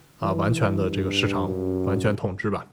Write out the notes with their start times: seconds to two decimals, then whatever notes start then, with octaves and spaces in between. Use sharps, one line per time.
0.22 E3
0.52 E3
0.84 G2
1.45 F#2